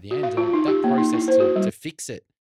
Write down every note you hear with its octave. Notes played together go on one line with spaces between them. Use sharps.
F#4
F5
F4
D#4
G4
A#3
D#4
E4
C5
F#4
G3